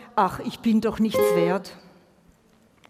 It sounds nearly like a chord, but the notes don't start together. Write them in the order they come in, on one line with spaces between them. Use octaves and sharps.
C5 G#4 G4